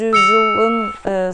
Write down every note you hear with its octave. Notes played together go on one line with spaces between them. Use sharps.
E6 C#7 F7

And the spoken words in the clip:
yüzyılın e,